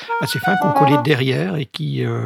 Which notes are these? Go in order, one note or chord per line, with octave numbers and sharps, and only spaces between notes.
A#4
F#6
F#5
D4
C#4
D4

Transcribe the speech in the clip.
assez fin qu'on collait derrière et qui,